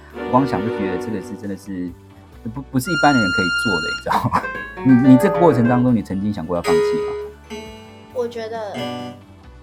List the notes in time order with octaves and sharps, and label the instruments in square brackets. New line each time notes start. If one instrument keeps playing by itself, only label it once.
[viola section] B3 D4 F#4 A#4
[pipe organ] F6
[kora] C5
C#5
F#3
G4
D4
G#4
C#3
A2
C5
[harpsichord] G#4 A#4 B4 C#5 D#5
A3
B2 D4